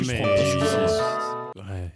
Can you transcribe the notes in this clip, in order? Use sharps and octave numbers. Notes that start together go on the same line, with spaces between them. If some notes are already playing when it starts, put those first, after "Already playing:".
D5
A3
B2